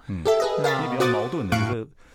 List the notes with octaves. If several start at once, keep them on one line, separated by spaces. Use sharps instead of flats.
G4 A4 E5
G#4 B4 D#5
A#4 F5 A6 B6
F#4 C5 F#5 D6 D#6 A6
A2 F5 C#6 F#6 D7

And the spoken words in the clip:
嗯，那也比较矛盾的，就是